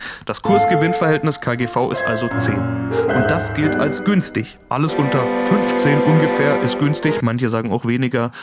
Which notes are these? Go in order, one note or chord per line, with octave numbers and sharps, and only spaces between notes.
A4 F5
F4
C5 E5 G#6
F#2 A#2 E6
G4 G#4 A#4
D#1 G#2 C5 E5 F#6 G6
G3 B3 D#4 G4 F#6 C7
F3 G3 B3
G#3 A#4